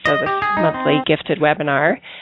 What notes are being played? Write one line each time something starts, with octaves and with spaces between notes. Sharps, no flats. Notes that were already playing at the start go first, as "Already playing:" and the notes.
D#5
G4
G#4
D#4
C4